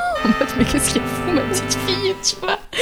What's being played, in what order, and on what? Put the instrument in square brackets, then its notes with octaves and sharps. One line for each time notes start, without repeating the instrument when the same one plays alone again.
[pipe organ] C3 A4 [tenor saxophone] D#5
[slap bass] F1 C#2 F3 [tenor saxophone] G3
[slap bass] G#1 B3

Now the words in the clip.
en mode, mais qu'est-ce qui est fou, ma petite fille, tu vois.